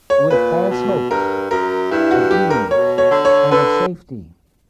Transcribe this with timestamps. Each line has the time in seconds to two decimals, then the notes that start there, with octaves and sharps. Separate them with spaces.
0.10 C#5
0.30 A#2 B4
0.70 B2
1.10 G2 A#4
1.51 F#2 A#4
1.91 G2 E4
2.11 F#4
2.31 G4
2.50 A#4
2.71 B2 C#5
2.98 C#5
3.11 D3
3.25 C#5
3.51 D3 B4